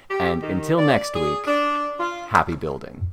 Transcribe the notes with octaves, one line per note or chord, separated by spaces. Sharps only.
G4
D#3
D5
G#4
D4
F4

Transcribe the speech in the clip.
and until next week, happy building.